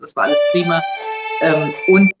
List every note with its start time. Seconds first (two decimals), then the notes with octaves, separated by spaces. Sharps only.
0.25 D5
0.63 G5
1.01 A4
1.77 D7